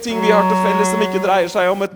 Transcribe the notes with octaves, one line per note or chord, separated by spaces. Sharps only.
F#3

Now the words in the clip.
ting vi har til felles som ikke dreier seg om et